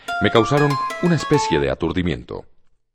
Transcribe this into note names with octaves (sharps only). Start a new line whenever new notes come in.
F5
D6
G#5
C6
E5
G#5
C#5
A4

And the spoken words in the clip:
me causaron una especie de aturdimiento.